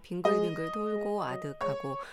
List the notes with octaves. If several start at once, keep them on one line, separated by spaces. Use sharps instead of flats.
G#3 D#5
G#3
F#3
G#3 C#5